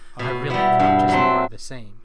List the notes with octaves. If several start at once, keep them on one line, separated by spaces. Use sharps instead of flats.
B2
G3 B3 E4
G2
F#3 A3 C4